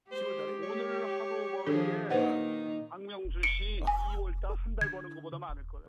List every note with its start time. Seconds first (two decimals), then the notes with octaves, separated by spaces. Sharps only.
0.11 G#3 G4 C5
0.63 C#5
1.66 D#3 F3 D4 G#4 A4
2.10 A#2 D#3 D#4 B4 C5 F#5
3.25 F1
3.43 C#7 D7
3.87 G#5
4.81 D3 G#6
5.49 D#1